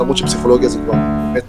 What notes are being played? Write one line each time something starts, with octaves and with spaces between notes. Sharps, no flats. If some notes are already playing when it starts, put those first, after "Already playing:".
Already playing: F#3
D2
D3
D2